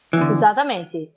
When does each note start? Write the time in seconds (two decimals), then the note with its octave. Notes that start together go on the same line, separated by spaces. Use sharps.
0.13 E3
0.17 E2
0.21 D3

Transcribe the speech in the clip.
Exatamente.